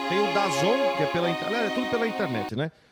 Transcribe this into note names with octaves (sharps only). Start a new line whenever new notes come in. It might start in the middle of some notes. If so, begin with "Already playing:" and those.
Already playing: C#4 F4 G#4
C#5
C4 D#4 F#4 D#5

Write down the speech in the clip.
Tem o Dazon, que é pela internet. É tudo pela internet, né?